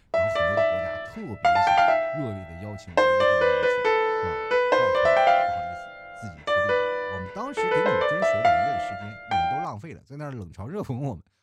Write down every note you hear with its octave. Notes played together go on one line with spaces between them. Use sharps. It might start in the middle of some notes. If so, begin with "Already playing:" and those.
E5
D5
E5
F5
A5
G5
F5
E5
C5
D5
B4
B4
A4
B4
C5
D5
E5
G5
F5
D5
B4
A4
B4
C5
D5
E5
F5
G5